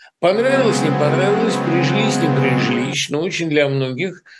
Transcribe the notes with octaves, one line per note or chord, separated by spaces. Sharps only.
C#3 F#3 G#3 B3 C4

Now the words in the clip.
Понравилось, не понравилось, прижились, не прижились, но очень для многих